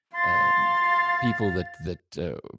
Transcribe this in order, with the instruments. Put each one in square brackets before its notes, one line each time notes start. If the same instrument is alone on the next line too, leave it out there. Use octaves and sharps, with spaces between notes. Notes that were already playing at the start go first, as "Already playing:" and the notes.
[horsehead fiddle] F5 [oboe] C6 [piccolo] A6